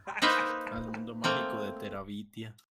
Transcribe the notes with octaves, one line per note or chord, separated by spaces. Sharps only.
A#3 D#4 B4 C5 E5
A3 A#3 C4